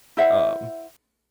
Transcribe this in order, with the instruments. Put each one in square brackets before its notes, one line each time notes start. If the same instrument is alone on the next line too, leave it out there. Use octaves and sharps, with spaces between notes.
[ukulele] E4 C5 E5 F#5